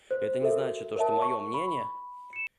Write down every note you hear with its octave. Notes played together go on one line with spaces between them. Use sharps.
C5
F#4 A4 A#4 E5
A#4 C#5 E5 A5
C#6
B5
C#7 E7